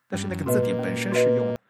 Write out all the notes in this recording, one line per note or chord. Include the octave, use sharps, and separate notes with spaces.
G2 C#4
F#2
A2 F#4 B4 D#5
A#2
C#4
F#4 B4 D#5